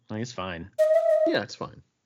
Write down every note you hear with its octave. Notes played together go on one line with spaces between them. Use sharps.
D#5
E5
D#5